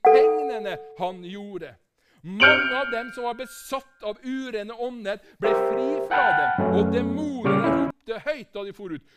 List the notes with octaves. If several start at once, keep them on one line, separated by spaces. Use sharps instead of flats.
A4 F#5
F6 G6 C#7 D7 F7 F#7
G4 A#4 C5 E5
F#5 G5 A5 B5 F6 F#6
F#2 A3 C#4
A#2 C#3 G3 C#6 D6 F6
D#2 C#4 E4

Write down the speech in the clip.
tegnene han gjorde. Mange av dem som var besatt av urene ånder, ble fri fra dem, og demonene ropte høyt da de for ut.